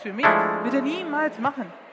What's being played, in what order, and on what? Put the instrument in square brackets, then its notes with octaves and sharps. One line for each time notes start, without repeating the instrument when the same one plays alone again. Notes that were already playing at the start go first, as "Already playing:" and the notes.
[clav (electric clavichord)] F3 G#3 A3 D4 E4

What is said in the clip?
für mich, er niemals machen.